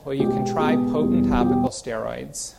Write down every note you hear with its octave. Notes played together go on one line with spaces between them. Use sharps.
B2 G#3 B3 G4
B2 G#3 B3 G#4
E2 B2 G3 B3
B2 G3 B3 G4